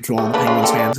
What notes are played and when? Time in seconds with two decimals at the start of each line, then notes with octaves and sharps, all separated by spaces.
0.18 A3
0.34 A#3 D4 B4
0.47 C#3 F4
0.63 A#3 A4 G5
0.79 D5